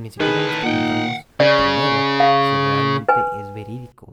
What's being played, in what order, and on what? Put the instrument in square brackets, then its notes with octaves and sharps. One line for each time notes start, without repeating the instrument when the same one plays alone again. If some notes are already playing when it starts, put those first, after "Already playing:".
[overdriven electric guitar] A2 B4 [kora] D#3 [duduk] G#4
[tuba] A#2 [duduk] D#4 [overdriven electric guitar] F#5 G5
[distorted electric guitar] C#3 [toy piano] D5
[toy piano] F5
B4 G#5